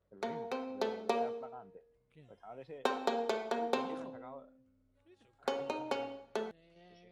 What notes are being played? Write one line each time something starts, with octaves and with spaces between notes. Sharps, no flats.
A#3
C4
A3
A#3
C4
A#3
A3
A#3
C4
C#4
D#4
C#4
A3